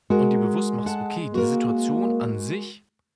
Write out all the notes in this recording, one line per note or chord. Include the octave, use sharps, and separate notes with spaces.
G#3 F#4 A#4
A4 F#5 A5
A#3 F#4 A#4